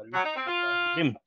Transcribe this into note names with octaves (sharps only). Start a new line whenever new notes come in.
F#3
D#4
C4
F4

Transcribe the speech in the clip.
være ute og være Glimt.